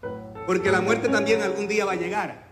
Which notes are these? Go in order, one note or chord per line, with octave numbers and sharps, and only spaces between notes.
A2 F#3 B4
A4
A4
A2 F#3 G#4
F4
C#4
C#3 F#3
C#3 F#3